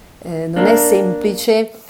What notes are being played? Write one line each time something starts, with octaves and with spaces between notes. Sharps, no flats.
A#3 D4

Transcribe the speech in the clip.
eh, non è semplice